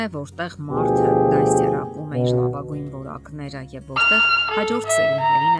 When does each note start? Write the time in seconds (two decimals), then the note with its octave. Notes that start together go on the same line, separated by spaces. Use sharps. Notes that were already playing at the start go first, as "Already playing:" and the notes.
0.71 D2 B2 F3 G4 G#4
2.13 B2
3.97 F6
4.51 A4
4.86 E5
5.20 A#5